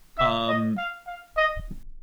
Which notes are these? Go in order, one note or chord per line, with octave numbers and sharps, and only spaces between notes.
E5
D#5
F5
F5
D#5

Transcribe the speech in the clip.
Um,